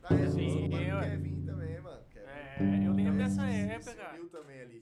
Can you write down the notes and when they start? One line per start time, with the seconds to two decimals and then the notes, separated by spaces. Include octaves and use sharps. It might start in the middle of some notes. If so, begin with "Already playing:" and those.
0.10 F#2 B2 D3 F3
2.57 D#1 G2